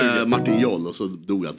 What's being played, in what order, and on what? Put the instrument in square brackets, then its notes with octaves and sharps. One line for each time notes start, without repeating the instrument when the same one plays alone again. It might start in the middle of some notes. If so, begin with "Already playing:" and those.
[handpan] C3 D#3 F#3 B3 D#4 [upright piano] F#4
[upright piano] E4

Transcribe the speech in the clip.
eh, Martin Joll och så dog han.